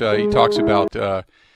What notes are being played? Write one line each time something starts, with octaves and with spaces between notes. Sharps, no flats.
G#3
G#3
E4